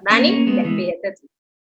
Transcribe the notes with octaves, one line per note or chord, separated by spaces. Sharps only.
A#3 C#4
A#3 C#4
G#3 B3
E3 G#3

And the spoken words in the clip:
Dani, despídete tú.